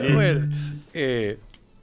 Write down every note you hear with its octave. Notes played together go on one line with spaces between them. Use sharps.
D3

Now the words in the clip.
Sí. Bueno, eh,